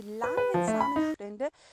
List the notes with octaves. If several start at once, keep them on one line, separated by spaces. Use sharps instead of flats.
B4
B4
F3
A3
B5
D#4